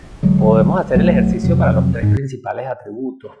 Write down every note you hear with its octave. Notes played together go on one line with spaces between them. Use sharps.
E1 D3 F#3 G#3
B1 F#3 G3 A3
F2 C3 F#3
G#2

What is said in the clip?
Podemos hacer el ejercicio para los tres principales atributos.